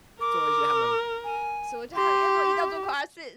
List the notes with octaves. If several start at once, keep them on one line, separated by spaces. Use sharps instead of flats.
A#4 D6
G#5
G4 C6